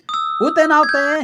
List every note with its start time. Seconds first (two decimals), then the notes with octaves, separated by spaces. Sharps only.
0.09 D#6
0.14 E6
0.83 G#6
0.89 G6